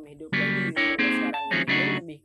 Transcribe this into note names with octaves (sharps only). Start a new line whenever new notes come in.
C#3 F#3 G3 A#3
D4 E4 A#4 C#5 G5
A#3 C4 D#4 G4 G#4 C5
A5
D#3 F3 F#3 A3 C4 C#4
C#3 F#3 A3 D4 D#4 F#4